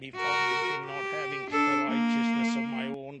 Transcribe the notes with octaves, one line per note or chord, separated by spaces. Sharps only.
F#4 A#4
G4
D4 A4
A#3